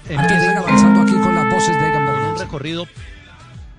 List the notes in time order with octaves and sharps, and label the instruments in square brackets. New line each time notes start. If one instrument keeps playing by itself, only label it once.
[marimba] F3 A4 [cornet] G#5
[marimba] G#3 C4 C5 [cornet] A#4
[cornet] A4